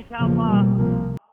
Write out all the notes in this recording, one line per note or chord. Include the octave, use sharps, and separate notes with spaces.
E2 C#3 F3 A#3
B2 G3 A#3
C2 C3 F3 A#3